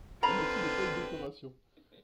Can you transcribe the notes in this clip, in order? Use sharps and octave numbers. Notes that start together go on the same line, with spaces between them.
D3 C4 F4 B4 A#5 B5